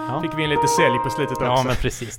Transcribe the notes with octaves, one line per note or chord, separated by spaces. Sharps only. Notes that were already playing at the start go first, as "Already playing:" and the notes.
Already playing: D#4
A#4
C5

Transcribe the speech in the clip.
Ja. Fick vi in lite sälj på slutet också. Ja men precis.